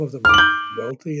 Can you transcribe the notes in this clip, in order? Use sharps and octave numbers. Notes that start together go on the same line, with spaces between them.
D6 F6 G6 F#7